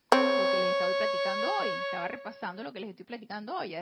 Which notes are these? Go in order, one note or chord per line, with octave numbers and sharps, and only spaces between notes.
C4 C#5